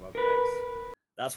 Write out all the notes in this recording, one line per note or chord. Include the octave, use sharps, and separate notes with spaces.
A#4 B4